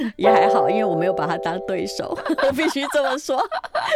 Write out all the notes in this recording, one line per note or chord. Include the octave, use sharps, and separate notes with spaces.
G4 B4 C#5 E5 G5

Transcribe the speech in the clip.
也还好，因为我没有把他当对手，我必须这么说。